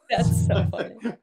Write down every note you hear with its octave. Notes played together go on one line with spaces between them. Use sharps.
F#2 A#2 D#3 F3